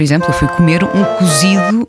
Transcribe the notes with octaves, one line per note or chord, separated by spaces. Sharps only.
F3 C5
F3
F3
A3
A#2 E5
A#2
D#5
F3
D#5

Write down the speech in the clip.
exemplo, eu fui comer um cozido